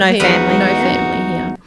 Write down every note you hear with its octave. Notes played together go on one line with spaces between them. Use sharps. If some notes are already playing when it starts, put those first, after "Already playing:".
E2 D#4 F#4 B4